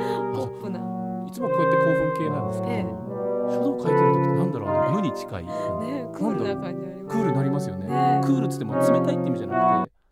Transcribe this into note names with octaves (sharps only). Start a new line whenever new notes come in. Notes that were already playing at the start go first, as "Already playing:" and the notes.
Already playing: B2 G3 G#4 A#4
A#2 F#3
C#3 E3 G3 A#4 C5
A2 F#3
B2 G3
C#3 F3 A4 B4
B2 G3 D#4 F4
A2 E3 G3 D#4 F4
C3 D#3 G3 F4 G4
C#3 F#3 G4 A4
C#3 F3 F#4 G#4
C3 F3 C#4 D#4
B2 F#3 E4 F#4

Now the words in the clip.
あポップな。いつもこうやって興奮系なんですけど、ええ。書道書いてる時ってなんだろうあの無に近い感じ、ねクールな感じありますクールになりますよね。クールっつっても冷たいって意味じゃなくて